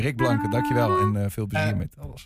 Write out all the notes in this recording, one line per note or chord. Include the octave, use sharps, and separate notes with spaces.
E4
C#4
D4
D4
F#4